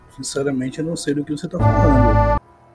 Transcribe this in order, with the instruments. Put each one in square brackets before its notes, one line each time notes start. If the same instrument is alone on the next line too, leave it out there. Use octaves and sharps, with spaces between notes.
[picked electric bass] G#1 A2 [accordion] D4